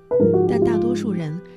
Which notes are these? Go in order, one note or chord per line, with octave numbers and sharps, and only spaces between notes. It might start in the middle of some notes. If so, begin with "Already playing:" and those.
B4
G#2 F3 G#3 A#4
F#4
G4
F4